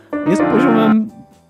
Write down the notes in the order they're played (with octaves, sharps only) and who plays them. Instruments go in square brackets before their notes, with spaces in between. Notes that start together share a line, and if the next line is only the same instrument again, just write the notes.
[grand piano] D4
D#4
[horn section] D3 F3 C4 [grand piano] D4 F4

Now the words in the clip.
jest poziomem,